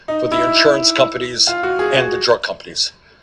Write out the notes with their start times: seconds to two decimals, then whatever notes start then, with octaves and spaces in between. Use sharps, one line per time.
0.08 D#4
0.32 E4
1.47 F4
1.63 F#4
1.79 G#4
1.95 F#4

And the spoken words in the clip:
for the insurance companies and the drug companies.